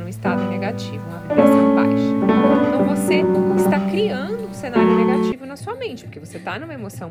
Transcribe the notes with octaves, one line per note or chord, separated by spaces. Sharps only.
G3 B3
D4
A3 C#4
G3
A3
B3
C#4
B3 D4
G3
F#3
F#3
G3
G3
F#3
G3
F#3 A3